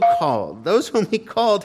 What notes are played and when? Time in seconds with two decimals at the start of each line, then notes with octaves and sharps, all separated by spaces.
0.02 F5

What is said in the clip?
called. Those whom he called,